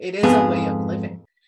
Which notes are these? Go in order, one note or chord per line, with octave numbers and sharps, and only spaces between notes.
F2 G#2 B3 G#4